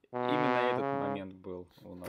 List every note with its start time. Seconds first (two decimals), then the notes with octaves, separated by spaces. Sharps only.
0.14 B2
0.79 C#3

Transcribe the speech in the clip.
Именно этот момент был у нас.